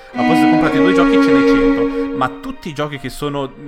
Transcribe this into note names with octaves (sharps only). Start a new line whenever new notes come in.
B3 D#4
C#4 A#4